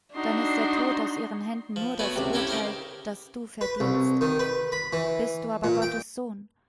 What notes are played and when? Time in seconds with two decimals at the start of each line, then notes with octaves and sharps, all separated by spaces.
0.15 D4 D#4 F#4 C6
1.76 F3
1.99 A3 B3 F#4 B4 C#5 D5
2.16 C#2 C3
2.33 E4 G4 A4 A#4 C#5
2.48 C#3 D#4 G4 A#4 C5 D6
3.61 B4
3.80 C2
4.21 D#3
4.39 B4
4.72 B5
4.93 E3
5.64 A#2
5.82 G5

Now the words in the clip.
dann ist der Tod aus ihren Händen nur das Urteil, das du verdienst. Bist du aber Gottes Sohn,